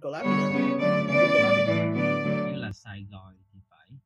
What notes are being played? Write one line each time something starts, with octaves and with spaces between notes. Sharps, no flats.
D3 G3 B3 C#5
C#3 G3 B3
D3 F#3 A3 D5
C#3 E3 B3 D5
A2 G3 B3
A2 E3 A3
D3 F#3 B3 D5
D3 F#3 A3